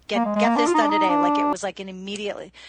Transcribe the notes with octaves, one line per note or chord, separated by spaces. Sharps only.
A#3
G#3
G#3
A#3
D4
F4
D#4
D4
D#4
D4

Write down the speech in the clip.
get get this done today. Like it was like an immediately